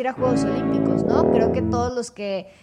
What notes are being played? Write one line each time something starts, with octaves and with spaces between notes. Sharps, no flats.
A1 D3 C#4
D#1 F2
A2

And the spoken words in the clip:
ir a Juegos Olímpicos, ¿no? Creo que todos los que